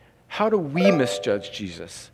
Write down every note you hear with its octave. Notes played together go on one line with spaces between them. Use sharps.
G#4 B4 D5 F5 F#5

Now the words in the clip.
how do we misjudge Jesus?